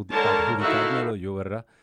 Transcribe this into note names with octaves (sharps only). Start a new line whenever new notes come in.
D3 G#3 A#4 C#5 A5
D#4 E4 F#4 A4 E5 F5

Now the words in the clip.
adjudicármelo yo, ¿verdad?